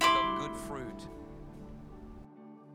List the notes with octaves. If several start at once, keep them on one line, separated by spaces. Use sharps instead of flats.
E4 B5 C6 D6